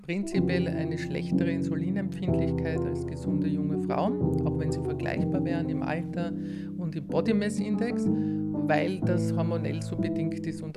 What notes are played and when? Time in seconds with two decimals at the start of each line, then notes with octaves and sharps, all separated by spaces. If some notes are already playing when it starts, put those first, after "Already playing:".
0.23 E4
0.32 F2 C#3 E3 F4
0.42 F#4
0.52 G4
0.73 E4
0.83 F4
1.32 F#2 C#3 E3
2.28 E2 C3 E3 E4
2.76 F4
3.24 F#2 D3
3.72 F#4
3.88 G4
4.04 G#4
4.21 E2 C3 D#3
4.69 G4
4.85 F#4
5.01 F4
5.17 F2 C3 D#3 D#4
5.33 C#4
5.49 C#4
5.65 C4
6.13 G2 E3 B3
7.09 G2 D3 B3
7.25 A#3
7.41 A3
7.57 G#3
7.74 G#3
7.90 A3
8.06 G#2 D#3
8.54 D4
9.02 A2 E3
9.98 G#2 E3 E4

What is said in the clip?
prinzipiell eine schlechtere Insulinempfindlichkeit als gesunde junge Frauen, auch wenn sie vergleichbar wären im Alter und im Body Mass Index, weil das hormonell so bedingt ist und